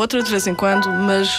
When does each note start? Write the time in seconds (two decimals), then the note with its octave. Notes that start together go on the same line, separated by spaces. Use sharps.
0.20 B4
0.72 F#5 B5